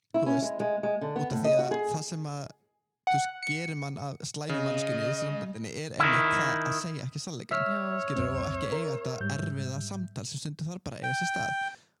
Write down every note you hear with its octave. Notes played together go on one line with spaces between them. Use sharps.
E4
C#4
G#3
G#3
G#3
D3
B3
A2
D#5
F#4
G#4
F#5
C#7
C#3 D#5
D#3 E4
C#5 E5 E6 F6
C#2 F#2 C4
A#4
G#2 G3 G6
G5